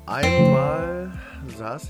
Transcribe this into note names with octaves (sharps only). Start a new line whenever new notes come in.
F2 C4
C#3 F3 A3